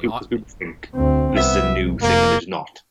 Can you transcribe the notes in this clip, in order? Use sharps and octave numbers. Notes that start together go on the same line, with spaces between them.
D2 C4
C2 B3 E5
F1 A#3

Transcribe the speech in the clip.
People, I, people think this is a new thing, and it's not.